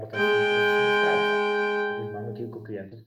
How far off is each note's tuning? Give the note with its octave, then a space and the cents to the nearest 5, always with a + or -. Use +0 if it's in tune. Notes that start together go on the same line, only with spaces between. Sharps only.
G#3 +0 G5 +0